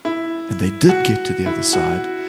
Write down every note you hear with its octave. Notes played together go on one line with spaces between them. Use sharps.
E4
F#4
E4
F#4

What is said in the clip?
And they did get to the other side,